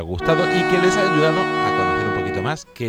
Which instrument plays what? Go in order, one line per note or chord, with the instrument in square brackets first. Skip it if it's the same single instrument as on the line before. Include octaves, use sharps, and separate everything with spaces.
[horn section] D#3 A#3 F#4